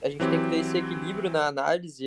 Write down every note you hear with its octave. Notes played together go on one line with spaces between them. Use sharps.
E3 F#3 C4 G4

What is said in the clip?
A gente tem que ter esse equilíbrio na análise.